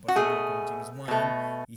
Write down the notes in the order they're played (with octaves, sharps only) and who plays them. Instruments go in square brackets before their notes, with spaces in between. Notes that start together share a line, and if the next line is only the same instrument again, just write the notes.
[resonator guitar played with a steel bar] F#4
B2 A3 G#4
B2 A3